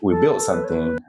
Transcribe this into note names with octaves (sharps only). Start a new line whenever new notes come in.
A4
A4
B4
C#5
B4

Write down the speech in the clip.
we built something